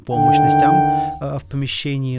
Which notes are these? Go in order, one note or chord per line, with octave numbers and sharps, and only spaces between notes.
D3 D#3 F#5 G5